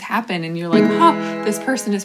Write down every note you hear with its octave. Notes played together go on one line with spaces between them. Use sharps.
E3 G#3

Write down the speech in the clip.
happen and you're like oh this person is